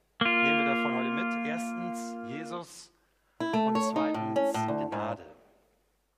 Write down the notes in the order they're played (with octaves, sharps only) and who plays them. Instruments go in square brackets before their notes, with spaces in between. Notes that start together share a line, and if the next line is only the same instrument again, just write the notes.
[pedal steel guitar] A#3 F4
[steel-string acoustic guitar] E4
A3
C#5
D#4
A2
C#4
A2
D2
G#2